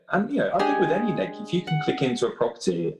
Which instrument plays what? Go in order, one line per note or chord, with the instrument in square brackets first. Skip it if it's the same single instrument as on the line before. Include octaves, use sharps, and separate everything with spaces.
[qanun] G#3 D#5 G#5 [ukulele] D4 G4
[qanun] F#5